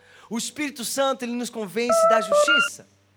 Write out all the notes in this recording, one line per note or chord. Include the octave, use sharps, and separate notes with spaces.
E5
D5
F6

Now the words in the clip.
O Espírito Santo, ele nos convence da justiça,